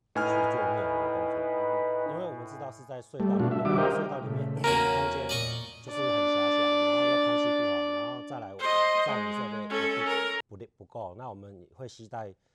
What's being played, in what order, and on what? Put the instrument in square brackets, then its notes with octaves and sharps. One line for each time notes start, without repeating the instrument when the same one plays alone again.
[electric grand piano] A2 G#5 F6 [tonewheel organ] D#4 B4
[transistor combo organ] G3 A3
B2 A3 D4 F4 F#4
E5
D#3 G3 D4 F#4 E5 D6
G4 A#4 C5 D#5 F5 G5
[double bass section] A#2 C#3 A3
[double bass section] E2 [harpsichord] A#3 C#4 F#4 [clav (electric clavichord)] A#4
[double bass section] A#2 [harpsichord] D5 D#5 C#6
[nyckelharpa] D4 D5
[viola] C5 D#5
G#3
C#4 A4
A#4